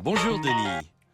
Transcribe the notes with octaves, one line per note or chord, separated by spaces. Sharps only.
A4 A#4 C#5 D#5
D#3
F#4 D#5 A#5
G4 C#5 F5 G#5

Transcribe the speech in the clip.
Bonjour Denis.